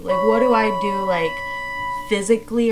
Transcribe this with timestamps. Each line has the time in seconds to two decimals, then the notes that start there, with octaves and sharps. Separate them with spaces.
0.09 C#5 B5 C#6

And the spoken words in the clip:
Like what do I do like physically